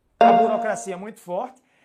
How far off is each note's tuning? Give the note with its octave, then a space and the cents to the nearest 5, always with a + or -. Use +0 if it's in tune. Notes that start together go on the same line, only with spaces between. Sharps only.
A#3 -10 F5 +0